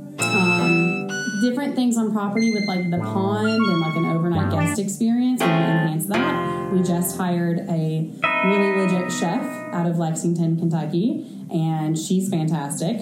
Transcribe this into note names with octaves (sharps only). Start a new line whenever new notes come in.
A#2 F3 A3 E6 E7
G3 B3
F#6
C7
A2
F6
C#6
G2
D4
G#3 A3 C4 C#4
F2 C3 F3
D#4 B4 D#5 E5